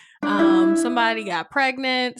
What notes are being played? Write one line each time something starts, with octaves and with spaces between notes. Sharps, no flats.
D4
E4